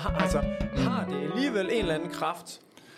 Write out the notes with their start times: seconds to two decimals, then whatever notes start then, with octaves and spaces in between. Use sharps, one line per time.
0.08 E3 C#5
0.16 D5
0.19 F#3
0.23 C#5
0.31 G#3
0.43 G#3
0.61 A3
0.73 C#5
0.77 F#3 B4
1.08 F#4
1.13 G#4
1.30 F#4
1.47 E4
1.64 E4
1.77 D4
1.82 E3 E4